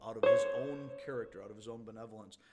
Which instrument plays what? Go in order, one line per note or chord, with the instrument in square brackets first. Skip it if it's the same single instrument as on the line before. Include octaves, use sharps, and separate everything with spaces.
[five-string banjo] C5 C#5